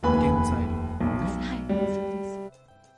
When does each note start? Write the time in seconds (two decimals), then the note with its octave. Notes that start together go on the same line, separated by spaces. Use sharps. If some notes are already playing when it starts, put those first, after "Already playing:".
0.03 F1 D#2 B4 G#5 B5
1.01 B1
1.69 G3